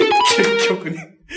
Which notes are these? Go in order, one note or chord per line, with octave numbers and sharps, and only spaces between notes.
A4
G#5
B5
A#4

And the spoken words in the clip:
結局ね。